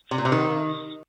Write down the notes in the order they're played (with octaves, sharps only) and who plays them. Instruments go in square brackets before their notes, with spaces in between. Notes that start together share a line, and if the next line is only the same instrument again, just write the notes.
[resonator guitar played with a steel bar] C3
A#2
C3
D#3